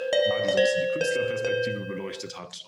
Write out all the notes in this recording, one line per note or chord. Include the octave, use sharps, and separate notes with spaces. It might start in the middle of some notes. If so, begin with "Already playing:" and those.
Already playing: B4 C5
D5
D5
C5
B4
B4